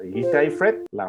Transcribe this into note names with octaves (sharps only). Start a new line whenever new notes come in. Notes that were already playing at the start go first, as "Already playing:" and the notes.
G4
F4 C5
A#4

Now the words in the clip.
dijiste ahí, Fred, La